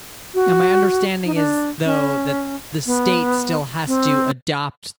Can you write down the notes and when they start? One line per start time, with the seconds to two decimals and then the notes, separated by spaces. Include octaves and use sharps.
0.34 F#4
1.25 D#4
1.35 D4
1.85 C#4
2.86 B3
3.87 C4